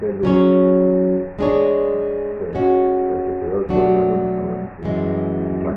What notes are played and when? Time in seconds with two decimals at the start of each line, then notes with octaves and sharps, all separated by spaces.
0.23 F#3 C#4 G#4 C#5
1.39 G#3 D4 G#4 C#5
2.53 G#3 C#4 F#4
3.69 B2 F#3 A3 D4 F#4
4.83 F#2 E3 G#3